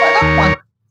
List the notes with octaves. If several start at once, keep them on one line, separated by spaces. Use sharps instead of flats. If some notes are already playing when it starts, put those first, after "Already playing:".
Already playing: A#4 C#5
D#2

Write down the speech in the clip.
vai dar conta.